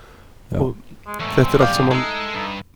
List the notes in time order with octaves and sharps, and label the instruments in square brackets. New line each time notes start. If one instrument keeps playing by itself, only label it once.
[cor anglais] G#3
[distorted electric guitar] E2 G#2 [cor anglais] A3
[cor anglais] C4
[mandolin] G4 F5 D#6 [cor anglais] D5
[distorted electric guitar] G#3 [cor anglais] D#4 [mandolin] A4 E5
[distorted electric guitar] G2 [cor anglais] D#4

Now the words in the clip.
Já. og þetta er allt saman